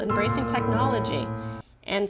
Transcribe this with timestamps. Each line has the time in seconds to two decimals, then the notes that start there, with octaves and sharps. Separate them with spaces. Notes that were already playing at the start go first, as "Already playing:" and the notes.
Already playing: A3
0.10 A#2 C6 E6
0.26 A#2
0.41 A#2
0.57 A2
0.74 A2